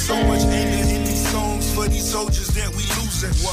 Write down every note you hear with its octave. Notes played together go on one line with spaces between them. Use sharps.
A3 C#4 G#4 A#4 D5 F5